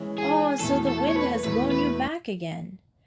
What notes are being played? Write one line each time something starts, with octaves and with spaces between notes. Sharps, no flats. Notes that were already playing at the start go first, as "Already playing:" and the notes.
Already playing: E3 G#3 C#4
G#4
E2 B2 A3 A4
A4
C#5
B4
E2 B2 A3 B4
B4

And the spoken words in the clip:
Ah, so the wind has blown you back again.